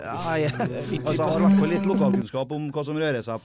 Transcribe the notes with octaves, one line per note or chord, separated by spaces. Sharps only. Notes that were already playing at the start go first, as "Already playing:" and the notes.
B2
G3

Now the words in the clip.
Ja, jeg, altså, jeg har i hvert fall litt lokalkunnskap om hva som rører seg